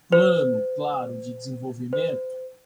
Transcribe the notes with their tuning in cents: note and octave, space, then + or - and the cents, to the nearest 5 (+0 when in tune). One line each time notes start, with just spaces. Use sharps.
C5 -35
C5 -30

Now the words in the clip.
plano claro de desenvolvimento,